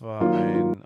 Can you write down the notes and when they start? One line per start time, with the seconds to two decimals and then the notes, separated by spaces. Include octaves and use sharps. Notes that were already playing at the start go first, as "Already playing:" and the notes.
0.20 D#3 F#3 A#3 F4
0.54 F4